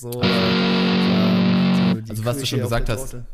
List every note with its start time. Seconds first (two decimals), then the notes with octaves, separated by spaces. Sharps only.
0.23 F#3 A#3